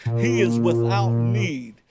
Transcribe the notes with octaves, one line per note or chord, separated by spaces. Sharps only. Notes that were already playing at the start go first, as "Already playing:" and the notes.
A#2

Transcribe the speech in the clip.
he is without need.